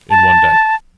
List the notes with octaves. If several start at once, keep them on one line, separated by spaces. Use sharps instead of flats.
A5